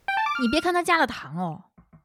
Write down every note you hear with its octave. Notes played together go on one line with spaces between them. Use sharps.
G5
A5
D6
F6